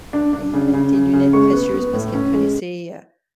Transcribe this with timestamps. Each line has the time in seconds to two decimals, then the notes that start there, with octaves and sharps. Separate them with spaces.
0.13 D4
0.33 D4
0.53 C#3
0.73 C#3
0.94 C#3
1.13 C#3
1.33 G#3 C#6
1.53 B3
1.74 B3
1.93 A2
2.13 C#4
2.34 G#3